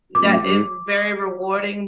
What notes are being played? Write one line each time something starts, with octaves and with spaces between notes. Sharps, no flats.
D6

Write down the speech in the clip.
that is very rewarding.